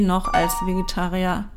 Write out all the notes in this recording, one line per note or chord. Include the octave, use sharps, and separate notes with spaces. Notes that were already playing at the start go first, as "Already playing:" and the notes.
D6
F#5
A#5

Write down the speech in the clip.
noch als Vegetarier